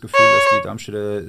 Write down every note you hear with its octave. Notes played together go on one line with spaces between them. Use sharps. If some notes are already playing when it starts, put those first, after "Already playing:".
C#5